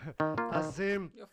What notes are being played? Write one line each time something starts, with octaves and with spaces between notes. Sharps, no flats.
D#3
A#3 F4
D#3